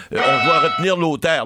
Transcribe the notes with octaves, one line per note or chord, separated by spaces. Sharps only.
E5 F#5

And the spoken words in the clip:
Euh, on doit retenir l'eau-terre.